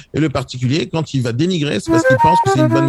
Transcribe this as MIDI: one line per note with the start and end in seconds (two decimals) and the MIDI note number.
1.87 2.02 64
2.03 2.15 72
2.19 2.43 82
2.45 2.56 67
2.57 2.68 63
2.69 2.85 64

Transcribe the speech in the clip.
Et le particulier, quand il va dénigrer, c'est parce qu'il pense que c'est une bonne